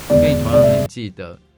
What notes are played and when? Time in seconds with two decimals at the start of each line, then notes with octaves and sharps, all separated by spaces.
0.10 E2 D3 G#3 B3 D5
0.53 C3 G#3 B3 D5
0.63 E5